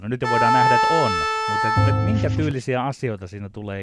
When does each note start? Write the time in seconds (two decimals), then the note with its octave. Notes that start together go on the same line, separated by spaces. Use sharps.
0.24 A4 A5
1.76 D#1 G#2 C4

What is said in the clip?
No nyt jo voidaan nähdä, että on, mutta et, et minkä tyylisiä asioita siinä tulee